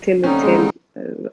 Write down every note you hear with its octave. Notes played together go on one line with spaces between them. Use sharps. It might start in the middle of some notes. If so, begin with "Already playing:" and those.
D#2 D3 G3 C4 C#4 D#4
G#3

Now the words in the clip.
til uh,